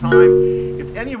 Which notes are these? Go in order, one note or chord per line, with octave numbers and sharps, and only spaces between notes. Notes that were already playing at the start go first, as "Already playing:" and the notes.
Already playing: C#3 A#3
F#4 A#4